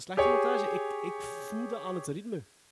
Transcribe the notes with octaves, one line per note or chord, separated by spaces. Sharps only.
G4 G#4 C#5